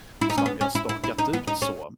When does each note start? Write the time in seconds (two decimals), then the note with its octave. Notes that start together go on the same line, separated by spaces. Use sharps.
0.21 E4
0.30 D#4
0.38 C#4
0.46 B3
0.61 C#4
0.75 E4
0.89 E4
1.04 E4
1.18 D#4
1.33 B3
1.47 D#4
1.62 C#4